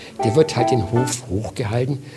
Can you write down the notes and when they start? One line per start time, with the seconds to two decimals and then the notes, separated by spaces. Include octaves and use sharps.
0.19 G4 A4 E5 G5
0.57 E4 A4 E5 G5
0.96 D4 A4 D5 A5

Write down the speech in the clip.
der wird halt den Hof hochgehalten